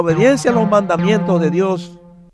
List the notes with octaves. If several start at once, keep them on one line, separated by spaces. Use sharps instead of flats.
D#3
G3
F3
F3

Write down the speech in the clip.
obediencia a los mandamientos de Dios